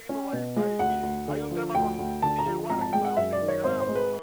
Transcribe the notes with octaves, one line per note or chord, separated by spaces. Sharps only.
C#4
B2
G#3
D2 F#5
D2
D3
F3
D2 G5
D2
D3 A5
A#5
F3
G#1 A#5
A5
G#3 G5
F#5
F#2 E5
D5
D#3
C#5
G#1 C5
C5
G#3
B4